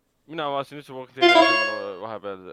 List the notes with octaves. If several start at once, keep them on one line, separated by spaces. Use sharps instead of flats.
F4
F5
E4
C#5